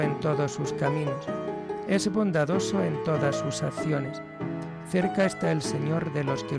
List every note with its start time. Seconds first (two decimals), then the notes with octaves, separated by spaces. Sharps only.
0.02 C#2 B2 F#3 A3 G#4
0.33 G#4
0.64 D#2 D#3 G#3 A4
0.86 B4
1.07 C#5
1.27 D#2 D#3 F#3 A3 D#5
1.48 G#4
1.69 G#4
1.90 G#2 D#3 G#3
2.51 A2 F#3 A3 A4
2.73 A4
2.94 A4
3.14 A2 E3 A3 D#5
3.23 C#5
3.33 D#5
3.77 F#2 D#3 G#3 E5
4.40 E2 C#3 E3 G#3
5.02 G#2 D#3 G#3 F#5
5.24 E5
5.43 G#4
5.64 A2 F#3 A3 A4
6.27 A2 G#3 B4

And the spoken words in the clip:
en todos sus caminos, es bondadoso en todas sus acciones. Cerca está el Señor de los que